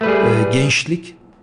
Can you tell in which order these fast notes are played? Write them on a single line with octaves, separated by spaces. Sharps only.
A3 B4 G3 G#4